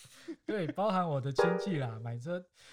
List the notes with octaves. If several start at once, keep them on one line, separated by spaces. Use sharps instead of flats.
G4 G#4 A#4 B4 D5 G#5